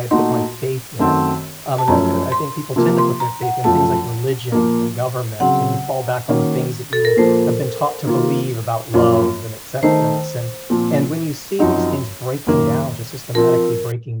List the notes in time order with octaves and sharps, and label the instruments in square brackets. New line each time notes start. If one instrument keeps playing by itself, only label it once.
[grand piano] A#2 A3 D#4 F#4 [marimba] C6
[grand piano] F#2 D#3 A3 C4 F#4
[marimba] A5
[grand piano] F#2 F3 A3 C#4 [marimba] A#5
[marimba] C6
[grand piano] C3 F3 A#3 F4
[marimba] C6
A#5
F#5
[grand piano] F#2 F3 A3 [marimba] A5
[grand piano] A#2 F3 A#3
[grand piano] C#3 F#3 C4 [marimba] F#5
[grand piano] D#3 A#3 C#4 F#4
[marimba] A4
A#4
[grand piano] A#2 F3 A#3 [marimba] C5
[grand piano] D#3 A#3 F4
F#2 F3 A#3 C#4 F4
[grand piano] D#3 A3 D#4 [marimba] C5
[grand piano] A#2 F3 C4
F#2 F3 C4 D#4 F#4
F#2 D#3 A#3
[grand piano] F3 C4 F4 [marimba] A#4